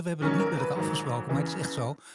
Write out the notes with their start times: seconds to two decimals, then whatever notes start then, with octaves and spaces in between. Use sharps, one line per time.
0.21 A#1 G#2 D#3 F#3 C#4
0.39 A#4
0.57 B4
0.75 A#1 G#2 D#3 F#3
1.29 E2 C#3 E3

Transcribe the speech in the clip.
We hebben dat niet met elkaar afgesproken, maar het is echt zo.